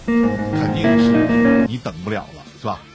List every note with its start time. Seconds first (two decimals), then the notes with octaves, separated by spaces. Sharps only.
0.08 A#3
0.23 G#2
0.39 G#2
0.53 D#3
0.68 G#2
0.84 A#3 E4
0.99 A#2
1.14 A#2 D#4
1.29 A#3
1.45 A#2 C#4